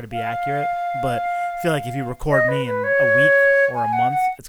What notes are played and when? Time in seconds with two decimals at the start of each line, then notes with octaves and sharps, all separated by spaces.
0.13 F5
2.30 D#5
2.48 B4
2.66 B4
2.84 C#5
3.75 G#5
3.93 F#5
4.11 F#5